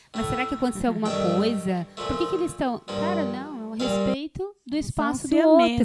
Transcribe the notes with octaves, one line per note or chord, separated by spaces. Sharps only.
A2 A3
G2 D#3 A3 G5
A#2 F3 A3
G2 F3 A#3
A#2 G3 A#3 F5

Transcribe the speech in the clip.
Mas será que aconteceu alguma coisa? Por que que eles estão... Cara, não, é um respeito do espaço do outro.